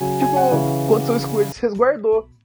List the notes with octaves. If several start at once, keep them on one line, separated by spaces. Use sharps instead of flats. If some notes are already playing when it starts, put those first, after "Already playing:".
Already playing: C#3 F#3 G#5
G#5
F#5
C#3 E3